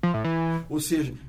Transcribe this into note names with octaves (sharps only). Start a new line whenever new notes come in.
F3
A2
E3